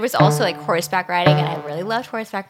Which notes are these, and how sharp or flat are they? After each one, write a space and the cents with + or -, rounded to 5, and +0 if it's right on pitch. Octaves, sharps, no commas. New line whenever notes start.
D3 +20
D3 +25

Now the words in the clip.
was also like horseback riding and i really loved horseback